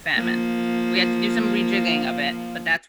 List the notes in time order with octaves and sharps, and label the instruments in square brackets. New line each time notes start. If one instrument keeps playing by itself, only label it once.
[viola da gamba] F3 A#3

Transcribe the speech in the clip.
famine. We had to do some rejigging of it, but that's